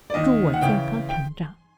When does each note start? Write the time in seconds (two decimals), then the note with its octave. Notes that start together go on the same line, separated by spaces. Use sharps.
0.10 D5
0.14 D#2 D#5
0.54 F#5
0.61 C#3 E3 G5
1.09 G5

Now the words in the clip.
助我健康成长。